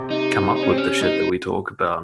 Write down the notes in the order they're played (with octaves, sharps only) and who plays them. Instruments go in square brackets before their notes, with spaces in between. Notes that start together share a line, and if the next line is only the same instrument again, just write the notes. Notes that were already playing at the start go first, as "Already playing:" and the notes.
Already playing: [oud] C3
[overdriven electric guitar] D#4
D#4
C#4
C4
C#4
D#4